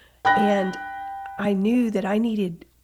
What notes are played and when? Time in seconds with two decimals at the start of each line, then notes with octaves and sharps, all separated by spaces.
0.25 G5 B5 F#6 A#6